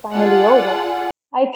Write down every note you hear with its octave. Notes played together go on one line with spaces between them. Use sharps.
F4 G#4 A4 D5 F#5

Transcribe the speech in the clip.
finally over, I